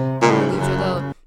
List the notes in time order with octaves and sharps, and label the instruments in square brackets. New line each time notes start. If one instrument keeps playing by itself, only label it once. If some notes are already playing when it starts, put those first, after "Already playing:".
Already playing: [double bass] C3
[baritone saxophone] A#2 [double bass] C#3
[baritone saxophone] A2
G#2
G2
[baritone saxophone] F#2 [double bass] C#3